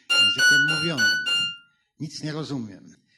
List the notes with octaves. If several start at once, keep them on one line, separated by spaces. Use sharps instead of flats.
F6
F#6
F6
F#6
F6